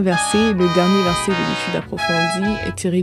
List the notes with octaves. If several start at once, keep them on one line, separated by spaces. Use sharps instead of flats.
D4 D#5 G#5
G#4 D#5 G5 B5
B3 C#4 D#4
E5 G#5
E4 G#5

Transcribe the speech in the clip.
verset, le dernier verset de l'étude approfondie, est tiré